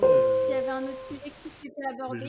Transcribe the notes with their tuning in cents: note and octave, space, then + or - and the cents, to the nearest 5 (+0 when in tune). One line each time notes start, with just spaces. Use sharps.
C5 -5